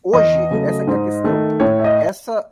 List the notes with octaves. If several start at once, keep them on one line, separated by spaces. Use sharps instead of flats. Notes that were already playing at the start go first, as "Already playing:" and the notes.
E2 D#5
C#3 F#3 A3
G#2
D#3 A3
A2 C#5
E5
D#5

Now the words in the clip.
hoje, essa que é a questão. Essa,